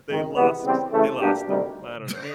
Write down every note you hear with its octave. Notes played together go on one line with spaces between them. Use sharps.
G#1 G#2 D#3
C3 E3 G#3 B3
C#3 E3 G3 C4
C#3 E3 A3
B2 G3 A#3 D4 G4
D2 C3 D#3 G3